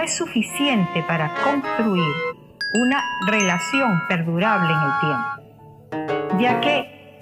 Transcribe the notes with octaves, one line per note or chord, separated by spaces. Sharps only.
F4
G#3 A3 C#4
D#4 G#4 E6
B4 C6
G#6
F7
B5
E6
C#7
F6
G#5 C#6 F6 F#6
D#3
D3 G#4 C#5 F#5
F#3
C#3 F3 A#3 C#4
F#4 F5